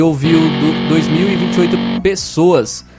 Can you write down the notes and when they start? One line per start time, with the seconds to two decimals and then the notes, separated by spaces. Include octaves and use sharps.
0.24 F#3 A#3